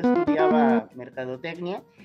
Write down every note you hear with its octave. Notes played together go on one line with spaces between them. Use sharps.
B3
F4
D4
F#4
A#3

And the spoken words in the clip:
estudiaba mercadotecnia,